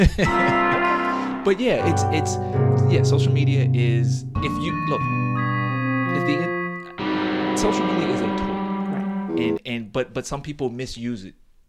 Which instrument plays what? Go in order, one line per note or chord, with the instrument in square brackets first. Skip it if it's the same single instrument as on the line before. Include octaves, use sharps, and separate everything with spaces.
[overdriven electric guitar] G2 C3 [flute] F4 [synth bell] A#5 E6 B6
[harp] B1 G2 G3 B3 F#4 G5
G#2 C3 G#3 A#3
[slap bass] F2 G#3 A#3 [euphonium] D4 [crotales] C#6
[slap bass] D#3 G#3 [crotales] A6 A#6 D#7
[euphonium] G2 [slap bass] B2 B3 [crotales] D#7
[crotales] D#6 G#6 B6
[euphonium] C4
[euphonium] F3 [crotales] B6
[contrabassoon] G#1 [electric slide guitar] F#3 G3
[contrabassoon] E2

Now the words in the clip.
Okay. but yeah, it's it's yeah. Social media is if you look, the social media is a tool, Right. and and but but some people misuse it,